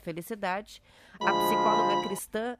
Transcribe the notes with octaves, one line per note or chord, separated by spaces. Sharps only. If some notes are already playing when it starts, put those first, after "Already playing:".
D2 F3 G#3 B5